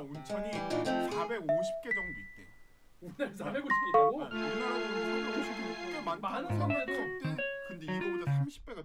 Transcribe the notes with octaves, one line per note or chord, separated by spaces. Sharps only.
C3
G#3
E3 G3
A#2 E3 D4 D#4 F4 F#4
F3 F#3 A3 C4 D#4 F4
G#4
E5
B6
C6 A#6
A4 F5 C#6
A3 F4 A4 G#5 F6 C7
G#2
E5
F#4
D#3
C#5
F#3
F4
C#3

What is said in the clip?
온천이 450개 정도 있대요. 우리나라 450개 있다고? 네, 우리나라도 근데 450개도 꽤 많다고. 많은 건데도. 생각할 때 근데 이거보다 30배가